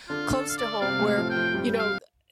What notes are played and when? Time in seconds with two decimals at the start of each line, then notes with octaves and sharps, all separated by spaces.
0.09 D3 D4 F4
0.33 A4
0.49 F5
0.58 D5
0.81 C3 C4 F5
0.99 A2 A3
1.06 F5
1.18 F3
1.30 G5
1.37 F3
1.54 G2 G3
1.75 G5
1.79 F5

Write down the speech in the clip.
close to home where you know